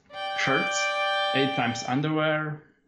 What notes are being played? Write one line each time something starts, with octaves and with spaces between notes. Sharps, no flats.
D5 G5